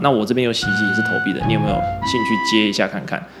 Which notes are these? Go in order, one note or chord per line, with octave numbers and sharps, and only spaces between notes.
A2 F#5
A#2 D#3 G#5
A1 F#2 F5
C4 E4 B5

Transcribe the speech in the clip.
那我这边有洗衣机也是投币的，你有没有兴趣接一下看看？”